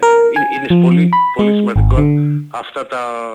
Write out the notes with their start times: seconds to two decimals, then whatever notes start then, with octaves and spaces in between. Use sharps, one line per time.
0.03 A#4
0.36 G#5
0.70 F3
1.13 B5
1.39 G#3
1.76 G#1
1.98 D3